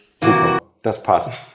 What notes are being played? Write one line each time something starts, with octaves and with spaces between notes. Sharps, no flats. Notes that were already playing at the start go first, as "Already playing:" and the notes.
C3 E3 G3 A#3 F#4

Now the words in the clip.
super, das passt.